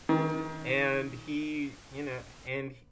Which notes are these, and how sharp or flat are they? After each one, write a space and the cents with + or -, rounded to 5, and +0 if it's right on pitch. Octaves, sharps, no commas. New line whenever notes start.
D#3 +30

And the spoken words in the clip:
and he, you know, and